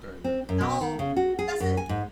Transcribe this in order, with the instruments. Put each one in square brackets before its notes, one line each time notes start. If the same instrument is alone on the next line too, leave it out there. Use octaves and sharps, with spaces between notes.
[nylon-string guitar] C4
F#2
B2
D#3
C#3
F#4
G#4
F#2
G#5
G#2